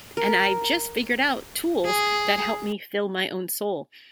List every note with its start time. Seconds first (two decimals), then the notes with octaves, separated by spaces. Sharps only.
0.17 A#4
1.85 G#4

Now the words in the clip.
And I've just figured out tools that help me fill my own soul.